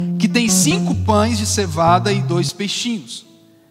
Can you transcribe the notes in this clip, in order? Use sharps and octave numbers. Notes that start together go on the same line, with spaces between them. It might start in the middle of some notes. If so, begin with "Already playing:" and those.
Already playing: F3
F#3
D#3
F3
F#2
A#2
C3
C#3